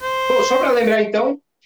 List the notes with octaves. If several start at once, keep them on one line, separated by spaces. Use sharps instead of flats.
C5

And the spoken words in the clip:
Bom, só para lembrar então,